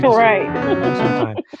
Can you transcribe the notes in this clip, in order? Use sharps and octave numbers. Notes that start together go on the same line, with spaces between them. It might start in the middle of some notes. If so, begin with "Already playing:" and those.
Already playing: F#3
C#3 G#4
D4
E2
B3
C#4
F#3
B3
A3
D3 B3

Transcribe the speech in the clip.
Just, right. Yeah, every single time.